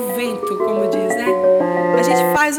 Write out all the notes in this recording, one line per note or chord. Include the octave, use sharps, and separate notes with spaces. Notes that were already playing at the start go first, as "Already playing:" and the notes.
Already playing: B3
F5
G#4
G#4
A3 F#4
C#5
D4
F5
F#3 F#4
C#5
F3 D4
F5
B4
F#5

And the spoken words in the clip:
vento, como diz, né? A gente faz